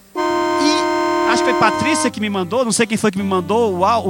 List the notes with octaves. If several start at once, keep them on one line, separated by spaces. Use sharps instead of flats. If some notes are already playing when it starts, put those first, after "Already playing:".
D#4 F4 C6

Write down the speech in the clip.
E acho que foi Patrícia que me mandou, não sei quem foi que me mandou o,